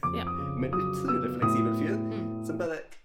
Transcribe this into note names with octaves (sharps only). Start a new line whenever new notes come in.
F2 D6
D#6
C#3
F#3 D#6
B3 E6
A2 D#6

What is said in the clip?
Ja. Men utrolig fleksibel fyr som bare